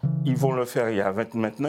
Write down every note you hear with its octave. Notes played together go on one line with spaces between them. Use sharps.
C#3 E3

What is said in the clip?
Ils vont le faire il y a 20 maintenant.